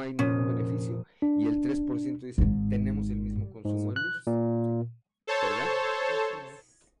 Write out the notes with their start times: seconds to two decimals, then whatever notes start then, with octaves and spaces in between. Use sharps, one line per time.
0.19 F1 A#2 C#4 D#6
1.22 D4
2.38 G#1 G#2
3.65 G#2
3.96 F#6
4.27 A#2
5.27 A4 C5 C#5 A5